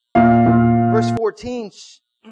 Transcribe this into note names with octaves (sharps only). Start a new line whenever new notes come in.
A#2 F5
A#2